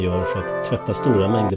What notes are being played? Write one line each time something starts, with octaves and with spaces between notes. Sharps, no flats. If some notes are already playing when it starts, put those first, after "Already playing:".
Already playing: F2 C3 F3
A4
B4
C5
F2 C3 F3 D5
F2 C3 F3 A4
D4
C4
F2 C3 F3 B3